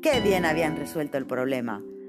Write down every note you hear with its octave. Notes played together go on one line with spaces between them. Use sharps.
B1 E2 G#2 C#4 F#5 G#5 B5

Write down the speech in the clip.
Qué bien habían resuelto el problema.